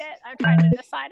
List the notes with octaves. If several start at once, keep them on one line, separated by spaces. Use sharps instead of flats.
E3